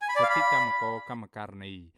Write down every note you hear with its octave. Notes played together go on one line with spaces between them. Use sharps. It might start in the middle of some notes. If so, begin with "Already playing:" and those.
G#5
B5
D5
F5
B5